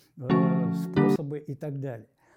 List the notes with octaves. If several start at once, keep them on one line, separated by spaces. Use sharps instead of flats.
D3 F3 A3 C#4 F#4
D3 G3 A#3 D4 G4